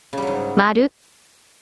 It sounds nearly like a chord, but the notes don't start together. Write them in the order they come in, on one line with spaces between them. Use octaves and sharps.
C#3 G3 F#3 G#2